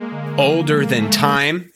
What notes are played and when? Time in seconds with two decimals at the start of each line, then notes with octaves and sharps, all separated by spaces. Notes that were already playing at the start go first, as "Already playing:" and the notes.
Already playing: G#3 A#3
0.12 D3
0.41 F3
0.70 G#3
0.99 G#3 A3